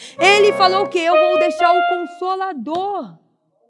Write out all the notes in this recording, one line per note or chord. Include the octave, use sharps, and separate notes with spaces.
C3 G3 A#3 C#5
D#5
F5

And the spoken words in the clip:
Ele falou que eu vou deixar o consolador.